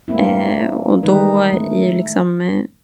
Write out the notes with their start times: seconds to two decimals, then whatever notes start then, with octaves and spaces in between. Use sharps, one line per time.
0.08 G3 A3 A#3 C4 E4
1.03 D#3 E3 G#3 D#4 B4
1.53 A3